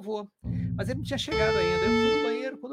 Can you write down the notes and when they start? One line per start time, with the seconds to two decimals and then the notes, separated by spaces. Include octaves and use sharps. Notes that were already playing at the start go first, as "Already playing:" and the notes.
0.44 A1 F2 B2
1.32 F1 D2 A4
1.84 G#1 A#3
2.10 D4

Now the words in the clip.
vou. Mas ele não tinha chegado ainda. Eu fui no banheiro, quando